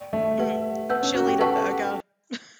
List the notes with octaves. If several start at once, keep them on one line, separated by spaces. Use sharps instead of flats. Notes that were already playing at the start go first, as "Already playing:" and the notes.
Already playing: D5 G5 C#6
A3
G4 B4 F#5
B3 B4 F#5 A5 E6 G6
C#4
F#4
G4
A4 B4 F#5 A5 C#6